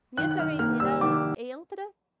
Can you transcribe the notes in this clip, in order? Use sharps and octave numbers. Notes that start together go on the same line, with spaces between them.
D#3 F#6
F#6
D#3 F6
A#3 F6
G3 E6
D#3 D6